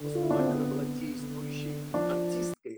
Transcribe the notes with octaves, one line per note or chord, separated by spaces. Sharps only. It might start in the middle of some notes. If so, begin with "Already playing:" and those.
Already playing: D3
F4
E4
D4
C4
B3
D3
F3 D4